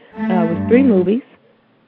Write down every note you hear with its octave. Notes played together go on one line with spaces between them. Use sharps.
A3
G2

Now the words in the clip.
Uh, it was three movies